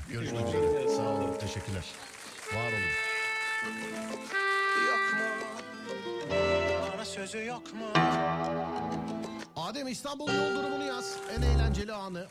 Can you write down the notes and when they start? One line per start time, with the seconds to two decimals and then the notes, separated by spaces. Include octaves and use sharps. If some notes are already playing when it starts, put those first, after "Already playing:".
0.22 G#1 A#2
0.53 A4
0.85 G#3 C#4 A4 A#4
2.48 A4
4.33 G4
5.85 A#4
6.27 F2 C3 D5 E5
7.95 E2
10.27 G4 A#4
11.37 C#2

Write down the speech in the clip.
Görüşmek Görüşmek üzere. üzere, Sağ sağ olun. olun. Teşekkürler. Var olun. Yok mu? Bana sözü yok mu? Adem İstanbul yol durumunu yaz. En eğlenceli anı.